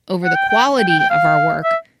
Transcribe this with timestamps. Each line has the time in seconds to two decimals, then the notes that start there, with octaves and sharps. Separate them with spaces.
0.25 F#5
0.35 G5
0.50 G5
0.78 G5
0.89 G5
1.00 G5
1.10 F5
1.63 E5